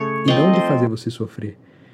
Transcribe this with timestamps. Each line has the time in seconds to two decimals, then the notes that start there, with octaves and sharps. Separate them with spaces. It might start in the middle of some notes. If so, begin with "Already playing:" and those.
Already playing: C#3 A3 C#5
0.28 F3 C4 D#5
0.53 C5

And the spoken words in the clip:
e não de fazer você sofrer.